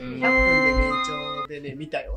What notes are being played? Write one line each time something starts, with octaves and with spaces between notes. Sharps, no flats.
C4 C7
D#6